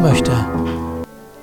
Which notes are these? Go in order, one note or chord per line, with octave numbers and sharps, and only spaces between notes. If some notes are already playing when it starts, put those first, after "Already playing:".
Already playing: C3 F4
E2
E2